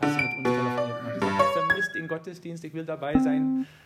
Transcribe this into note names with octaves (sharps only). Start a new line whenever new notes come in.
D3
D7
B2
D5
G2
C#5
G#6
C4